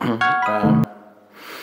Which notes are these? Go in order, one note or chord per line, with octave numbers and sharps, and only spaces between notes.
F#5 C#6 F6 G#6
B5 D#6
C3 D#3 A3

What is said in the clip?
A